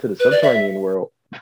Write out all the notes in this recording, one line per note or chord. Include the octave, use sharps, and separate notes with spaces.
B4
D5
E5